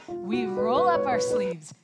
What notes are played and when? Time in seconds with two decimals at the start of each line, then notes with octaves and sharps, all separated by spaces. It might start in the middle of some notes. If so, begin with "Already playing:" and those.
0.08 F4
0.33 F#4
0.57 B4
0.76 B4
0.94 C#5
1.12 B4
1.31 B4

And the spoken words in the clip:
we roll up our sleeves.